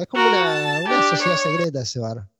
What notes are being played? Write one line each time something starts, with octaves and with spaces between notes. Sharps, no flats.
F#4 A#4
A5
D4 G4
C#5